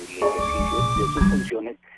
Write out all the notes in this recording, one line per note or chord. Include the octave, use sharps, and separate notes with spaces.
G#4 D5 C#6
D2 D6
G#3
A#2
D3
C#3 G3 G#6